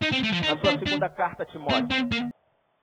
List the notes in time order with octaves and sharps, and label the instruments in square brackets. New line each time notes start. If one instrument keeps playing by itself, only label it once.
[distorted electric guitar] D#4
C4
A3
F3
D#4
D4
D4
C4
C4
A#3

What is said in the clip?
na sua segunda carta a Timóteo,